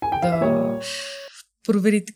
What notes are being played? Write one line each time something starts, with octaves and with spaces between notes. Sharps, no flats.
G#5
G5
F5
E5
A#2 G3 A#3 C#5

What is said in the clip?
да проверите